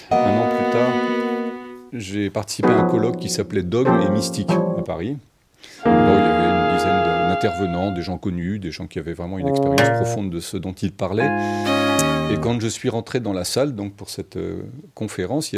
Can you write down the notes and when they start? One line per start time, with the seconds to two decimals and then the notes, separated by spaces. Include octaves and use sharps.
0.11 A#3 B3 F#4 A#4 D#5 F#5
2.63 F#3 B3 D#4 F#4 G#4 B4
2.78 F3
3.85 F3 A#3 C#4 G4 A4 C5
4.49 E3 F3 G3 C#5
5.86 F2 G#2 D#3 A#3 G#4 F5
9.40 C#3
9.78 A#2
11.20 G#2 F4 G#5
11.65 C#4 D#5
11.98 D#2